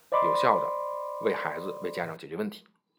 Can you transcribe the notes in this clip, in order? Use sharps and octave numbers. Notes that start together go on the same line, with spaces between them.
C5 D5 D#5 B5 C6 D6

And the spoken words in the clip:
有效的为孩子、为家长解决问题。